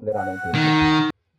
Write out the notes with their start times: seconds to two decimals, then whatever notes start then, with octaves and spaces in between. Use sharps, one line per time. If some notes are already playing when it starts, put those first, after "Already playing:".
0.13 F#5
0.55 D#3